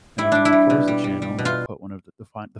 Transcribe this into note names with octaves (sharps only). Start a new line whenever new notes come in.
G3 E4
G3 D4
E4
G3
B2
G3
G3
G3
B2
F4